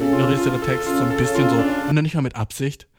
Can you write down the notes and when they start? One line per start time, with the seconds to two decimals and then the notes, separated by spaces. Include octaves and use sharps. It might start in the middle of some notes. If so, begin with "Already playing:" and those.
Already playing: C#3 C#4 A4
0.13 F4
0.37 F4
0.62 A4
0.86 C#3 C#4 F4
1.11 A4
1.35 F4
1.59 D4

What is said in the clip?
ignorierst ihre Texte so ein bisschen so und dann nicht mal mit Absicht.